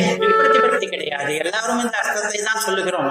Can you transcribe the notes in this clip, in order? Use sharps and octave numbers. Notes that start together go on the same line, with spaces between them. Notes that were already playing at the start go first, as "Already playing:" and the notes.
Already playing: F#3
A4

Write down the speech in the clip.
விப்ரதிபத்தி கிடையாது. எல்லாரும் இந்த அர்த்தத்தை தான் சொல்லுகிறோம்.